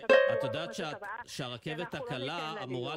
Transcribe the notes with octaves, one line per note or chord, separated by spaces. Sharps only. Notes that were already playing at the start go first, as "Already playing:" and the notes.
C5 C#5 D#5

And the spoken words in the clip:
את יודעת שהרכבת לא הקלה אמורה.